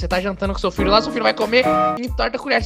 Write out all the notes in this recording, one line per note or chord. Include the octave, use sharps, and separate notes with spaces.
D#3 C#4
F#2 D#3 D#5 F#5